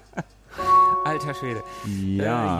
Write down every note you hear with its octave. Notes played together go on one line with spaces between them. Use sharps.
F4 F#4 C#5